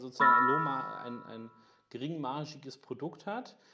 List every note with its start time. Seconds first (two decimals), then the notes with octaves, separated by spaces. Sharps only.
0.20 B5 C#6 E6 F6 A6 A#6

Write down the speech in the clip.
sozusagen ein, Loma, ein, ein geringmargiges Produkt hat,